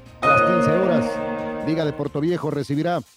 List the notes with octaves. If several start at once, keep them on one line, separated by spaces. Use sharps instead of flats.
D#3 A#3 C5 C#5 D#5 F#6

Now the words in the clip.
a las 15 horas. Liga de Puerto Viejo recibirá